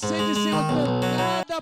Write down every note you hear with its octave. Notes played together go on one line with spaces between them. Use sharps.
G#2
G#3
G#3
D#3
B1
B1
F#3
F#3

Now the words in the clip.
seja, Senhor, tocada